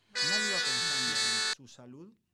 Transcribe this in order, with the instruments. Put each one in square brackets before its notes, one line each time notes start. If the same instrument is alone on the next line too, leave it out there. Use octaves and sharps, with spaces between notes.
[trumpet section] G3 B3 F#4 B4
A4
A4